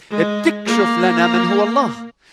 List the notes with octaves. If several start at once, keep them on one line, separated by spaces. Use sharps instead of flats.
G#3
A#3